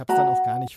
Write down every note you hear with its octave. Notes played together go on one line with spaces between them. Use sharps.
F#4 A#5